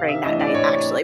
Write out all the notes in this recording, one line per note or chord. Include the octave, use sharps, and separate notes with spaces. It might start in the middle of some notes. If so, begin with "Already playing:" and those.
Already playing: C3 F5
E5
E3 A3 D4 D#5
D5
C3 C#5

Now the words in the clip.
ring that night actually